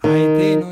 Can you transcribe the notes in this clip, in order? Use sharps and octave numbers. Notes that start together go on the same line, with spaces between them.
D#3